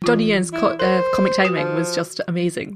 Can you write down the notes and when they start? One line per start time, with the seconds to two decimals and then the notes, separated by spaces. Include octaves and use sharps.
0.04 E3 F4
0.53 E4
0.80 A#4 C5
1.40 F#4 B4
1.56 F3